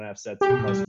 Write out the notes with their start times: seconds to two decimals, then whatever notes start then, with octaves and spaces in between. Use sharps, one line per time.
0.41 G4
0.50 B2
0.59 A2
0.68 G3